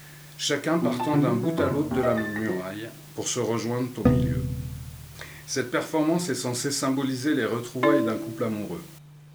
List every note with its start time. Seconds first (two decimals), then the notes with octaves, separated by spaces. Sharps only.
0.82 B2
1.00 A5
1.13 D3
1.26 F#3
1.43 E3
1.58 F#2
1.71 F#1
1.91 D#2
2.03 D#5
2.17 A6
2.36 A#6
2.48 F#3
4.05 D#1 G#2 C3 B3
7.83 E4 D5